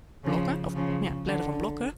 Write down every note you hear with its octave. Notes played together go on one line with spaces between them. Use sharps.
C#3 F3
C#3 F3
D3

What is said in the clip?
blokken, of ja, plannen van blokken.